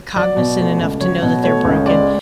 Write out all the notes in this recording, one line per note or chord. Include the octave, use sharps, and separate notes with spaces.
F#3 D5
B2
A3
C#2
F#3 C#5
B2
A3 C#5
C#2
G#3 D5